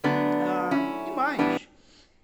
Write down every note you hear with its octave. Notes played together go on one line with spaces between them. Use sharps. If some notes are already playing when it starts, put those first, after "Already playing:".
D3 F#3 A3 B3 D4
C#4 E4
A2 E3 G3 B3 D4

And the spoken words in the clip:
Ah, e mais,